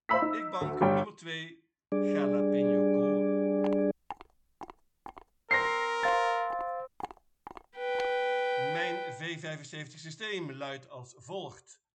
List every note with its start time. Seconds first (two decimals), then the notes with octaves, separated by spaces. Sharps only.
0.09 C5 E5 F5 B5 E6 B6
0.22 D#4
0.61 D2
0.81 G1 G3 G5
1.92 G3 D4 G#4 D5
5.51 C4 A#4 A#6 C7
6.03 C4 F5 A6
7.77 B4 G5